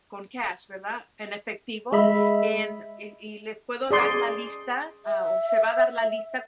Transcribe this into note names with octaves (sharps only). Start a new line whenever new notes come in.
G#3 D#5 E5 B5
G#4 D5 C6
E5